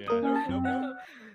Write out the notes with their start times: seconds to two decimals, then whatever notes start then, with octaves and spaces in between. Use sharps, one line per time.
0.08 A#3 A#4 D#6
0.20 C#4
0.36 A5
0.49 F#2 C4
0.65 F#5